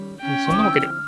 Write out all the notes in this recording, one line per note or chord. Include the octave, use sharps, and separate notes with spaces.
C#4 G5